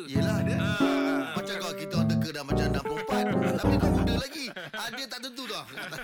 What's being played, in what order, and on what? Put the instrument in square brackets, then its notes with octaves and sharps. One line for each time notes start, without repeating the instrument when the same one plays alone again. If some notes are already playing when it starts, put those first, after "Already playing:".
[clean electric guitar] F2 G#2 C3 E4
C#4 E4 F#4 G#4 A#4 D5
G3
D#2 A2
[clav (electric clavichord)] A#1 D3 G3 F#4 D#5 F#5
A4
G#3 B3 F#5
G#2 C3 F3 F#3 G#3 C4
A#1 G2 C#4 A#4 B4 G#5
A1 F2 G3 D4 D#4 F#5